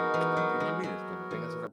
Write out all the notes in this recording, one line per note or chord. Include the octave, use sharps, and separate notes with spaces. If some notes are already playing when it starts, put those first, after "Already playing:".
Already playing: G#3 A#3 B3 D#4 F#4 A#4
E3
F#3
G#3
F#3 B3 F#4 A#4
E3